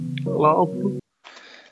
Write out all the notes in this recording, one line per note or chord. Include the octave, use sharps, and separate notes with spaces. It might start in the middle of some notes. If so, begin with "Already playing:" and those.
Already playing: C#3 E3 B3
F#3 C#4 E4 A#4 C#5
C#3 G#3 B3 F#4 B4